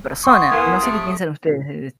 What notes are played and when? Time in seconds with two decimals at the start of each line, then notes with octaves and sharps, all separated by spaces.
0.24 F#5 C6 C#6 D#6
0.51 E3 A#3 B3 C6 G#6
0.82 C3 A3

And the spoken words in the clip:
persona. No sé qué piensan ustedes de esto.